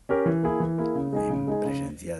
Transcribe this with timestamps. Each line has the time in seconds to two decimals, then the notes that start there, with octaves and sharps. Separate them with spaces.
0.09 C#4 G4 A#4
0.26 E3
0.43 A#3 E4 G#4
0.60 E3
0.78 A#3 E4 G#4
0.95 C#3
1.13 G#3 D#4 G#4
1.30 C#3
1.47 G#3 D#4 G#4
1.65 C#3